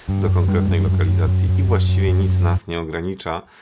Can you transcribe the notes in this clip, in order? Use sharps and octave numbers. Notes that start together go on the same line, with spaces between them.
G2
F#2
G3
F#2
F#2
F#2
F#2
F#2
F#2
F#2
F#2
F#2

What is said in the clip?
do konkretnej lokalizacji i właściwie nic nas nie ogranicza